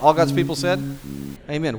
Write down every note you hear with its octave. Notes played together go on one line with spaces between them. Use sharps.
C#3
C#3
C#2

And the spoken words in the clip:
All God's people said? Amen.